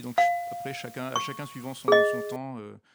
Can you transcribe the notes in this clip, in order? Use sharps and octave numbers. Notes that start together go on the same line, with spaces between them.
F5
C#6
G#4 D#5